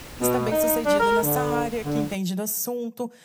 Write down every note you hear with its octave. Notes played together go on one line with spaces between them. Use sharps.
B2
D#4
D4
A#4
D3
D3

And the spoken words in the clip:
que está bem sucedido nessa área, que entende do assunto,